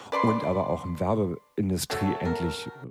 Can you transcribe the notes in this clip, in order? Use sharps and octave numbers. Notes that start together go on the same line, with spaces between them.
B4 D5 B5 C6
F#3 A3 A4
A#4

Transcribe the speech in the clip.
und aber auch im Werbeindustrie endlich äh,